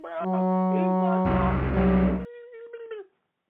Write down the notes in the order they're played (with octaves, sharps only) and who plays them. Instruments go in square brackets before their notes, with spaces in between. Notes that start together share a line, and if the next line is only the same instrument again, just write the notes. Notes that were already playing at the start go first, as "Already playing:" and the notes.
[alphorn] F#3
[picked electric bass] F1 C2
[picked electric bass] C2 F#3 [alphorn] G3